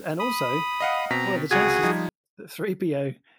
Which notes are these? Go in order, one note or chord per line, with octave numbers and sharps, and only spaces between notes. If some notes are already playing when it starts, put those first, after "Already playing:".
B5 D#6
D#5 F5 F#5
B2 C4 A#5 B6
C#2 C3 F#4 G#4 D#6 G#6
F3 G3 D#4